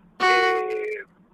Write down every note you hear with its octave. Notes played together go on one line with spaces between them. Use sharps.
F#4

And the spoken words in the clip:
eh,